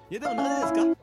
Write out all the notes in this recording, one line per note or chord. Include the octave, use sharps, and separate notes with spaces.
F5
C#4
E4